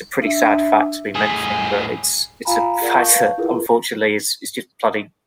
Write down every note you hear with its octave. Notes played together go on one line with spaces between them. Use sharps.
D4 E5
A2 G#4
F4 F5 G#5 A#5 B5
F4 G#4 A#4 D5 F#5
F5 A5 C#6 G6
B4 F5
E4 F4 G#4 A#4 B4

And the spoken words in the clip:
a pretty sad fact to be mentioning. But it's it's a fact that unfortunately is is just bloody